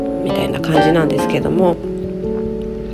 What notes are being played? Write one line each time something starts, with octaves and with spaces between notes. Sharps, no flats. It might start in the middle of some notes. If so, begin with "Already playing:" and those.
Already playing: C4
G3
A#3 D4 D#4 G4
D4
C4
F3 A#3
A3
G3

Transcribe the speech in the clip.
みたいな感じなんですけども、